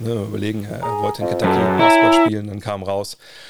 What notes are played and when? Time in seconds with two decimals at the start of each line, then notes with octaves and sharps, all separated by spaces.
0.82 G#4 A#5
1.20 F2
1.44 C#2 F#2 A4
1.79 E4 C#5 G#5 A#5